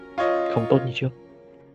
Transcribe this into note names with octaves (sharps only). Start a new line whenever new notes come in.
F4 C#5 D#5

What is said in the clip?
không tốt như trước.